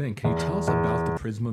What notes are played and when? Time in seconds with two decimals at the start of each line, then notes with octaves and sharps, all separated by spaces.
0.25 E2
0.68 E2